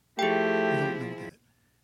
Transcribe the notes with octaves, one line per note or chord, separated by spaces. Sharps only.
F3 A3 E4 G4 G#4 G5